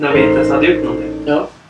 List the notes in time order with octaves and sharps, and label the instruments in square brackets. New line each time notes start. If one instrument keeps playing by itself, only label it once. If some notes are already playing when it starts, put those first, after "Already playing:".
[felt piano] A1 D#4 A4 [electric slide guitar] A#4 C5